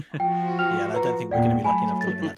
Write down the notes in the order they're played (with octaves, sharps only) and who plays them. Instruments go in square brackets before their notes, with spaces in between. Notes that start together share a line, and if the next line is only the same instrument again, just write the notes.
[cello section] F3 F#4 [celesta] G5
[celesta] G5 F6 F7
B4 A#5
[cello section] E2 A#2 [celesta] D5 F#5 G5
[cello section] F#3 A3 [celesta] G#5 A5 B5
[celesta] A6